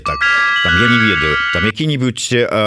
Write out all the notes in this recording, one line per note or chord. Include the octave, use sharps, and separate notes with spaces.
D6
F6 G#6 B6 F7
G#6
B6 F#7
F#6
A6 C#7
G#6
B6 F7
F6
B6 F7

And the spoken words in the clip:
так. Там я не ведаю там які-нибудь